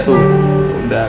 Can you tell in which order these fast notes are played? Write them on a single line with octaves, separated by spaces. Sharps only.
F#3 G4 D3